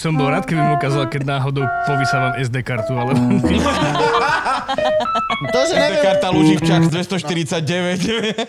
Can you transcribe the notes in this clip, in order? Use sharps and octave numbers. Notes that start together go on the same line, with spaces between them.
C4
F4
E4
F#4 F5
E5
G#5
B2
E2
D6
D3
A#4
D6
F#6
D#5
E6
C#6
E5
E5
D5
D#3
E3